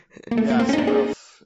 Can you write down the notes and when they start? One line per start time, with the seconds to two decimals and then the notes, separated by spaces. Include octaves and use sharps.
0.31 A#3
0.37 A3
0.50 A#3
0.60 C4
0.69 C#4 D#4
0.78 D4
0.87 G#4